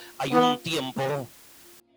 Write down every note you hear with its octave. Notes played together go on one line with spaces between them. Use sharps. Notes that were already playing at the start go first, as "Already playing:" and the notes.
B3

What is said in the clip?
Hay un tiempo